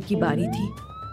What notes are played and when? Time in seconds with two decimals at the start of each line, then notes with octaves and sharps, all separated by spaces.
0.14 A3
0.17 E3
0.20 A#2